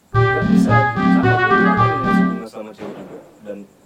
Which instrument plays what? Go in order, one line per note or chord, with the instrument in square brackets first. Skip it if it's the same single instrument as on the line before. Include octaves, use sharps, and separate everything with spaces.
[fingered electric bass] A#2 [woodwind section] G4
[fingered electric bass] F#3 A3 C4
[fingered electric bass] A#2 [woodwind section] G#4
[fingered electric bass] F#3 A3 C4 [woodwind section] G4
[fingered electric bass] A#2 [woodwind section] F#4
[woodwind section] F#4
[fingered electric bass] F#3 A3 C4 [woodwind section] G4
[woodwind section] G#4
[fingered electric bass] A#2 [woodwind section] G4
[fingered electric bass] F#3 A3 C4 [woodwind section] G4